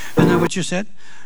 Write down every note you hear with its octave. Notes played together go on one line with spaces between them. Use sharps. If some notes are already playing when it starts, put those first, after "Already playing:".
G2 D3 F3 A#3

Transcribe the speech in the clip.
Isn't that what you said?